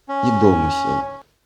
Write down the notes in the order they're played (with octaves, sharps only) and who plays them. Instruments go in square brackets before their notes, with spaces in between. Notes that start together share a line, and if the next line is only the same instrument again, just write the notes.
[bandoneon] C#4